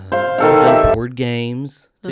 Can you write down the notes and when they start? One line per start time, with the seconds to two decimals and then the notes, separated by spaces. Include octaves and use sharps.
0.12 C5 F5
0.38 D#3 A4 F5
0.64 G4 E5